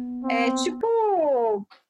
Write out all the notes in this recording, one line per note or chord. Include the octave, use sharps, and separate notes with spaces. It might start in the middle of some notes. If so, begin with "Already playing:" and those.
Already playing: B3
C4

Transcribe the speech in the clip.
é tipo